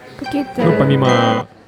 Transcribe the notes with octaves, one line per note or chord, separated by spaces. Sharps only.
F#3 G5 G6
G#2 F#3 G3 E4 G#4 B4
C4 B4 D#5 E5 C7